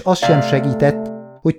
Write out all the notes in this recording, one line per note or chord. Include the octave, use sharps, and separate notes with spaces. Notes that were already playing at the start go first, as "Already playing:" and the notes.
C3 A3 D5 F5